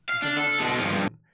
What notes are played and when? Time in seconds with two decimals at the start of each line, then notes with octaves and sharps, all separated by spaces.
0.09 F5
0.22 D4
0.37 A4
0.59 B2 G#3
0.79 G2 F3
0.93 G2